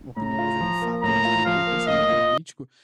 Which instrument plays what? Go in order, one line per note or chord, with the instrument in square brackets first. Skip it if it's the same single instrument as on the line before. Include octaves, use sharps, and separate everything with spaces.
[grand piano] A2 [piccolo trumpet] A#5
[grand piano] F4
F3
A#3
[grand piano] A2 [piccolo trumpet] A#5
[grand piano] F4
[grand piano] F3 [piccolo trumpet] F5
[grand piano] A#3
[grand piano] A2 [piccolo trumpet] D#5
[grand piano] F4